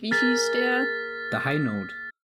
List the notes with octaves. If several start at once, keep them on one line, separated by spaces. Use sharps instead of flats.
A#3 G#4 F6 A6 B6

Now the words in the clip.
Wie hieß der? The High Note.